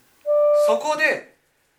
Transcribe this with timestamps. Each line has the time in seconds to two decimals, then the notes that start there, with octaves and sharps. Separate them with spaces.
0.26 D5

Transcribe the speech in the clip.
そこで